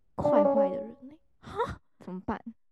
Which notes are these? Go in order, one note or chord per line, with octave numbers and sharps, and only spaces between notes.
D4
D4
C#4
C#4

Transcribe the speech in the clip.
坏坏的人呢、欸。哈，怎么办？